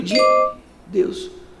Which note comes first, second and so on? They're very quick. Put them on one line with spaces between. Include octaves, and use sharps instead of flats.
D#5 C5 D6